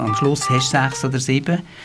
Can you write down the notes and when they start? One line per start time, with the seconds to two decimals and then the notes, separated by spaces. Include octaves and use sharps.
0.07 G4
0.24 A4
0.41 G4
0.58 A4
0.74 A#4
0.92 A#4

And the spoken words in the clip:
Am Schluss hast du sechs oder sieben